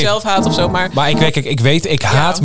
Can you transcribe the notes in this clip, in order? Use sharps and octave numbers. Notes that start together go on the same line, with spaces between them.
E2 D#3 A3 D#4
D#3 A3 D#4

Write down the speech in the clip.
zelfhaat of zo. Maar Maar ik weet, kijk, ik weet, ik haat Ja.